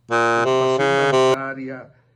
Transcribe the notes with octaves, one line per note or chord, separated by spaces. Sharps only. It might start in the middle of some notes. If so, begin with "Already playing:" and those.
A#2
C3
C#3
C3